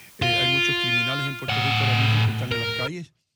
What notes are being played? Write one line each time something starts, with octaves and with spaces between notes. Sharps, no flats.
F4
A2 F#5
A#4